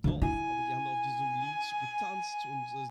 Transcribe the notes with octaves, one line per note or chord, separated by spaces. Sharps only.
D3 F3
E4 G#5